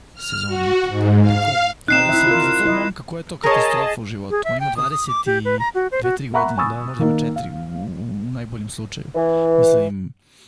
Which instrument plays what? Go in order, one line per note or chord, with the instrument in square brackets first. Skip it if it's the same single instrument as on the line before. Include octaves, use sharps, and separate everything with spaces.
[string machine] F6
F#4
G#2
F5
[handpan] C4 D#4 [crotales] F#6 C7 E7
[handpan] E4 E5
F4 A#4
E4 D#5
[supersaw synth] G#4 D#5 A5 [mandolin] A#4 C#5
[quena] G#4
E5
G5
D#6
D#6
D6
G4
B4
A#5
F#4
C5
F#4
[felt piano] E5 F#5 A#5 B5 C#6 F#6
G#5 B5 C#6 D#6 E6 A6
D#3 A#3 D#4
F5
[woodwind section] E3